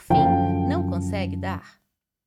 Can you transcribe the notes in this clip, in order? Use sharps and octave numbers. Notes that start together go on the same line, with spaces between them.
F#2 D3 F3 G5